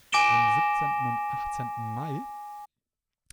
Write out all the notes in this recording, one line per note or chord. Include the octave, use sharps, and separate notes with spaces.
G#5 D6 A#6 D7 E7 G7